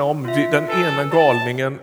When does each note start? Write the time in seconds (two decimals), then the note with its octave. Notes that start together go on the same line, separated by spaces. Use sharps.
0.25 F4 E5
0.69 A4 B4 G#5 E6
1.12 D5 A5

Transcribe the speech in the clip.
om. Den ena galningen